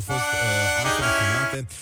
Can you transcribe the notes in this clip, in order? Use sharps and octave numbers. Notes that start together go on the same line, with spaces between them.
D4 F#5
D#4 G4 G#4
C#4 E4 F6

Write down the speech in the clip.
fost uh, asasinate.